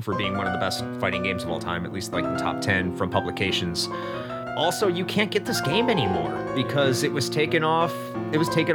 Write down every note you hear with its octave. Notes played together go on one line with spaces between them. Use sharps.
B2 C5 C6
D5 D6
F5 F6
F#5 F#6
B2
D5 D6
A2 F3
C3 E3 D#5 D#6
E5 E6
F5 F6
C3 F3
G5 G6
A2 F3
C#6
C5 C6
C#5 C#6
B2 D#5 D#6
E5 E6
F5 F6
F#5 F#6
A2 F3
A#2 F3 G5 G6
F5 F6
C5 C6
A#4 A#5
A4 A5
G#4 G#5
G4 G5
F#4 F#5
A2 E3 F4 F5
F#4 F#5
C5 C6
C#5 C#6
A#2 F3
B2
C#5 C#6
A2 F3
B5
C5 C6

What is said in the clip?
for being one of the best fighting games of all time, at least like in top 10 from publications. Also, you can't get this game anymore because it was taken off. It was taken